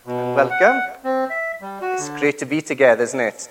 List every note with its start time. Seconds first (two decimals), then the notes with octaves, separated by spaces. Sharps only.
0.06 B2
0.50 F#5
1.04 C4
1.30 E5
1.61 G3
1.82 F#4
1.99 D3